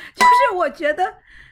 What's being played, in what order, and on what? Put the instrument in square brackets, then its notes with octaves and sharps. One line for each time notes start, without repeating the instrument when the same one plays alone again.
[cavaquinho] B5